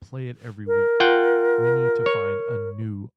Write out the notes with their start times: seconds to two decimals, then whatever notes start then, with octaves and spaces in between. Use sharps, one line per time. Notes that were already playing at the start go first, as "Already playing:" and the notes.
0.67 A#4
1.00 F4 F#5 G5
2.06 C#5